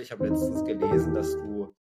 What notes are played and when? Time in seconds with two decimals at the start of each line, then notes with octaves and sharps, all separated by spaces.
0.19 E2 D#3 C4
0.30 D#4
0.41 C4
0.55 D#4
0.82 A4
0.91 E2 D#3 G4